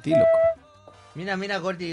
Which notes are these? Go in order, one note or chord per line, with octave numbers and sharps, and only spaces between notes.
E5